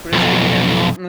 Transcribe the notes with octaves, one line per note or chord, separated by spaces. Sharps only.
B1 F2